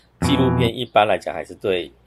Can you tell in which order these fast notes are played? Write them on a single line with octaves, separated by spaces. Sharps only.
F2 B2 E3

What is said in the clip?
纪录片一般来讲还是对，